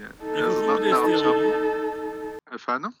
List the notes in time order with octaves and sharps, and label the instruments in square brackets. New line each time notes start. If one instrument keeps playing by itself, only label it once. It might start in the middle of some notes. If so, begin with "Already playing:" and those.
[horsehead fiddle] D#4 A4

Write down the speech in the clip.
yani. En İFAF'ın azından bir desteği oldu mu? Efendim?